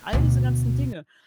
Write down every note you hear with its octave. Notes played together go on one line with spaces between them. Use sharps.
D2 B2